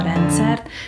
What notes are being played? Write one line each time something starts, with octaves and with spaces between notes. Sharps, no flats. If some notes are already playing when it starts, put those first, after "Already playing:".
Already playing: F2
D3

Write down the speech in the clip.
rendszert,